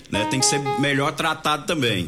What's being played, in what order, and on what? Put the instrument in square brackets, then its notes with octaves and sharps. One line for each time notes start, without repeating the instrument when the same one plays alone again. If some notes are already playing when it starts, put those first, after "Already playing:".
[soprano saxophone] D#4
G#4
G#4